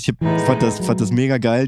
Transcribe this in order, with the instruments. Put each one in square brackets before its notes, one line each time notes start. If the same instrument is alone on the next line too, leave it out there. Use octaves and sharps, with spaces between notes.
[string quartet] A2 G#3 B3 D#4 [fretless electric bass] E3
[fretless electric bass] F#3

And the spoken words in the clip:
Ich hab, fand, das, fand das mega geil.